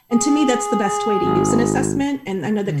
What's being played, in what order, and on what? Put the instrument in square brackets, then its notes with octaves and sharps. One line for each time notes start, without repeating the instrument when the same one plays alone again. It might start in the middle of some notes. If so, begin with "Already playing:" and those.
[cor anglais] G#4
[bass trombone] G#1